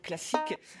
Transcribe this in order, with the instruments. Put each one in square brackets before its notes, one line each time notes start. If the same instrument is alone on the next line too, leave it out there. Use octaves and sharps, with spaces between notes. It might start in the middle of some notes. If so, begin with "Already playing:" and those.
[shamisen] D#4